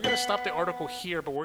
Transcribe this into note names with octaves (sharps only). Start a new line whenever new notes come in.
B3 F#5 B6 F#7